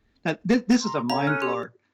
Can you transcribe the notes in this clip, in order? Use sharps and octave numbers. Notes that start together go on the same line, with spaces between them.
A#5 C6
C#4 A4 C#5 F5 A#5
F6 F#6 D#7
G4 C6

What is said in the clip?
Now, th- this is a mind blower.